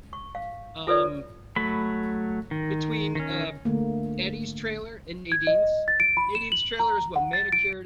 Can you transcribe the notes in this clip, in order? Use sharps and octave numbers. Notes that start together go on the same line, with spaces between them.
C#6
F5
F4 A4 B4 C#5 D5
F#3 A3 B5
D#3
D#3 C#4
D3 A3 A#3
G#6
D#5
A6
D7
B5
E7
F#7
A#5
F#5
A6
D7